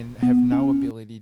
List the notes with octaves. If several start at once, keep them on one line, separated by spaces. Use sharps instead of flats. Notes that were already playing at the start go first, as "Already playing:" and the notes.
B3
C#4